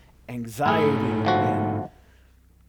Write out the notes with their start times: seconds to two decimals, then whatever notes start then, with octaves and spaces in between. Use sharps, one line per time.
0.66 G#2 A3 E4 G#4
1.25 G1 F3 F#4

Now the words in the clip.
anxiety and